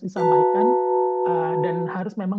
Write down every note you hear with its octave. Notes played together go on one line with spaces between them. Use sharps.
F#4 B4 F5 A5 A#5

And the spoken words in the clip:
disampaikan uh, dan harus memang